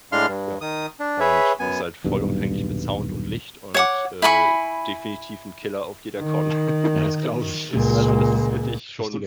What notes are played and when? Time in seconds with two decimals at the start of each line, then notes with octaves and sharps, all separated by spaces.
0.12 A2 G#3 D4 F5 C6 F6
0.28 G2
0.61 D#3 D#6
1.00 D4
1.20 G#4 B4 C#5 E5
1.59 F#2 B3 G#5
2.04 D#1 B1 G2
3.74 C#5 F#5 D6
4.22 E4 G#5 B5 C#6
6.19 D#3
7.72 C#2 A#2